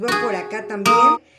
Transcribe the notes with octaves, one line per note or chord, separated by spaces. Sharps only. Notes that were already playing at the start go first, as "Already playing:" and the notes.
F#4 G#4
A#3 D#6